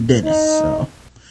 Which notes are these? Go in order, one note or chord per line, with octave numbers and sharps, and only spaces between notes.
D#4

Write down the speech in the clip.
dentist. So, um,